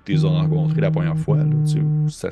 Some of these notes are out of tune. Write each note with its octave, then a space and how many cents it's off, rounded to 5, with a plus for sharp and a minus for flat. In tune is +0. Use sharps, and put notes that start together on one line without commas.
D#3 +0
D#3 +15
D#3 -45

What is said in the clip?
tu les as rencontrés la première fois. Tu ça,